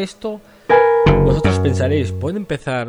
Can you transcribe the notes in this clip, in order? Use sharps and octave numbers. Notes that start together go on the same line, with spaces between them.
A#4 B4 G#5
F#1 D3
F#2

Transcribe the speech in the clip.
esto, vosotros pensaréis, ¿puede empezar